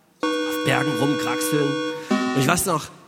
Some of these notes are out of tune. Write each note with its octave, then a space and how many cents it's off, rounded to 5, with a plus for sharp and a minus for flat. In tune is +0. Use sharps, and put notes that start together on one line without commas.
D#4 -15 B4 -15 C#6 +0
G#3 +0 C4 -40 F#4 +25